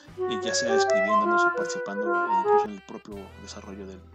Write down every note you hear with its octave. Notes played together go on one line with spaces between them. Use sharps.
F#4
C#5
G4
E5
C6
F4
B4
F4
A#5
G#4